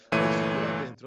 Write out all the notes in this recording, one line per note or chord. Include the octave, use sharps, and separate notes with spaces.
G1 A#2 E3 A3 C#5 D#7